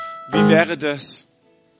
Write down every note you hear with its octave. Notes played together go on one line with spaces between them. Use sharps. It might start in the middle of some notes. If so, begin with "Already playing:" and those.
Already playing: E5
G#2 D#3 G#3